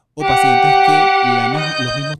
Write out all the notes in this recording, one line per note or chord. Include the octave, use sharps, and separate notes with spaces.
G4 F#5
D#5 G6